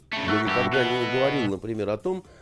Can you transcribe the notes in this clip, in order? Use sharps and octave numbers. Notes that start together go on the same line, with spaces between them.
C#3 A3
A3 F#4 A#4 E5
G2 E3 G4 A4 E5
B2 B3 F#5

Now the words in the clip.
Я никогда не говорил, например, о том,